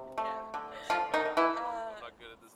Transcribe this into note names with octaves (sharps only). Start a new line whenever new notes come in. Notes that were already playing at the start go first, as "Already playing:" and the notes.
Already playing: C3
A3
D3
D3 F3 F4
D#3 D#4
D3
E3 E4